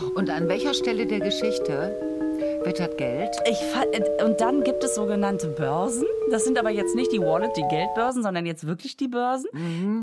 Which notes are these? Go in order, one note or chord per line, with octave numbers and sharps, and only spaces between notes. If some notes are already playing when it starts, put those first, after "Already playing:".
F#4
D4
B4
F#4
F#4
D4
D#5
B4
G#4
D#5
D#4
D#4
D5
A#4
A#4
D5
F5
D5
D#4
A4
D5
D5
F#4
D5
A#4
A#4
A#4
A#4
A#4
A#4
A4
A4
A4
F4
F4
A4
C#5
A5
F#5
A5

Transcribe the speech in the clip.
Und an welcher Stelle der Geschichte wird das Geld? Ich fa- äh, und dann gibt es sogenannte Börsen. Das sind aber jetzt nicht die Wallet, die Geldbörsen, sondern jetzt wirklich die Börsen.